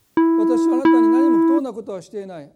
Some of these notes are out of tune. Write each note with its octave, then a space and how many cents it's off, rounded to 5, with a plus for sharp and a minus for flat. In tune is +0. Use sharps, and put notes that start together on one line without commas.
E4 +0
E4 -5